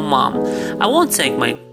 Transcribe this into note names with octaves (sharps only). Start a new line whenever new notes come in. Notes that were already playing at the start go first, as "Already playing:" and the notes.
Already playing: G#3
B3 D#4 G#4 B4
G#3
B3 D#4 G#4 B4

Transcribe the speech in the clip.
mom. I won't take my